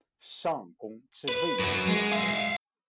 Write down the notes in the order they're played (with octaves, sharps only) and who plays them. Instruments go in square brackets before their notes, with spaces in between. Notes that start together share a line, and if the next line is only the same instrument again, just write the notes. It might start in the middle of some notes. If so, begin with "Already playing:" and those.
[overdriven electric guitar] B4
F#2 F#3
G#3
E5 F5